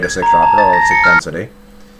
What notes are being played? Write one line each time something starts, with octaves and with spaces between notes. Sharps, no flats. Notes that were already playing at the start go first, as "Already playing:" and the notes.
G#6
A#5
A5
A6
A#6
C#7
F6